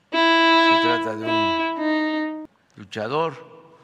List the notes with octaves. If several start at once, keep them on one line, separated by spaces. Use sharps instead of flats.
E4
E4
D#4